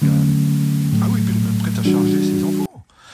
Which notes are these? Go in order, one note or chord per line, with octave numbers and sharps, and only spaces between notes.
D3 F#3 A3 C#4
A2 F#3 A3
E3 G3 D4 F#4